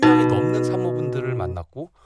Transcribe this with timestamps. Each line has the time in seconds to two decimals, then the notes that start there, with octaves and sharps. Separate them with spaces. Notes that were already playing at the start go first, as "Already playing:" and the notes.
0.02 B2 D#4